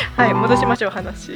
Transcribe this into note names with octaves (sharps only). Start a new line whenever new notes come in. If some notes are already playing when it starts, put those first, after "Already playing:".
B2 G3 B5 D6
A5 C6
G5 B5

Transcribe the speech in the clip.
はい。戻しましょう話。